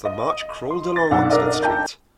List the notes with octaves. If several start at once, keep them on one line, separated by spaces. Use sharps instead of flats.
D#5
C6
A6
B1 D4 F#5 E6
D4 A#4 D5 D#5
G5 A5 A#5 G6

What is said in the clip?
the march crawled along Oxford Street